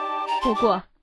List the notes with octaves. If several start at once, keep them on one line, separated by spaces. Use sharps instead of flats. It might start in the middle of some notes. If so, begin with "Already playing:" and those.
Already playing: D#4 G4 D5 A5 D6
A#5
C6
D6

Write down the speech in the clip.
不过，